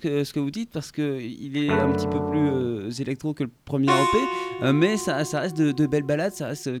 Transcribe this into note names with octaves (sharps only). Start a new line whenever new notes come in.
F#2 D3 A3 B4
F4 F#4